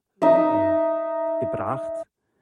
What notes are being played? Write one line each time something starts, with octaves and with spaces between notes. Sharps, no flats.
D#4 E5